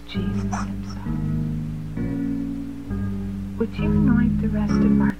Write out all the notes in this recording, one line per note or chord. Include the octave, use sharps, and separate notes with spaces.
G#1 G#2 G3
G#1 G#2 D#3 A#3
A#1 A#2 F3 A#3 C#4
G#1 G2 G3
G1 F2 D#3 G#3
C#2 C#3 F3 G#3 C#4